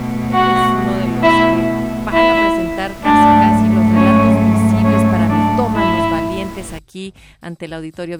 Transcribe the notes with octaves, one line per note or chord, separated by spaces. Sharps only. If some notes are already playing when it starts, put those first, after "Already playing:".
Already playing: B2 A3
F#4 F#5
E4 E5
E4 E5
G#2 F#3 A3 D4 D5
C#4 C#5
C#4 C#5
D4 D5
E4 E5